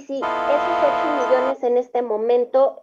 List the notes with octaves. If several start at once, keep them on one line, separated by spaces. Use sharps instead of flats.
B3 E4 F4 A4 D#5 F5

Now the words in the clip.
sí, esos 8 millones en este momento